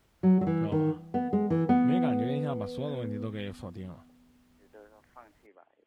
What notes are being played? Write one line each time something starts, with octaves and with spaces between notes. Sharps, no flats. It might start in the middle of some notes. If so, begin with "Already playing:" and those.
F#3
F#3
E3
D#3
B3
G#3
E3
B3